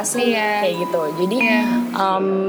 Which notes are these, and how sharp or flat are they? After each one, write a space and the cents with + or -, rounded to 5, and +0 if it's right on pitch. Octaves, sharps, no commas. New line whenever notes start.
G#4 +0
B5 +5
B3 -45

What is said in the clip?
sih Iya. kayak gitu jadi Iya. um,